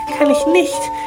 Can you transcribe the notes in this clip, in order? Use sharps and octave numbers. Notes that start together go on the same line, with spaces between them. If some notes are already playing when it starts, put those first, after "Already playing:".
D5
D5
C#5